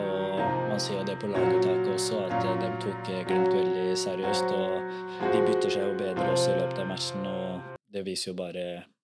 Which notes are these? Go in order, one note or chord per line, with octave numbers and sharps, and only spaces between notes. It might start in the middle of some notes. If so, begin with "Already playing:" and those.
Already playing: D#3 F#3
C3 F3 A#3 D#4
A#2 F#3 C#4 F#4
A#2 F#3 C#4 F4
F#3 C#4 F#4
F#3 C4 F#4
F3 G#3 C4 F#4
C3 F3 C4 F4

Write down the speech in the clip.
og Man ser jo det på laguttaket også, at de tok Glimt veldig seriøst. og De bytter seg jo bedre også i løpet av matchen, og det viser jo bare